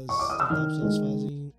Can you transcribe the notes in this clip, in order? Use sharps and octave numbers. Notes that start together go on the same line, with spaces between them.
C#6
D6
D#6
E6
D#3 F6
G#3